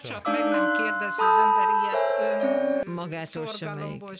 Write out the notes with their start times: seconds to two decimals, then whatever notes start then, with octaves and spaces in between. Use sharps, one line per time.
0.25 D4 D#4 D5 F5 D6 E6
0.52 C6 F#6
1.18 A4 A5 B5 D#6 E6 G6
1.92 A#4 C5 C#5 E5 G#5
2.40 C4 C#4 C#5 D5